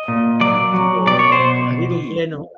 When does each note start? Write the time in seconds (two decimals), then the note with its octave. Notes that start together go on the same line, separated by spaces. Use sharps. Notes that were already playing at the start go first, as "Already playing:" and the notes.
Already playing: D#5
0.08 A#2
0.41 F#3 D5
0.74 F#3
1.07 B2 D5
1.19 C#5
1.32 C5
1.40 B2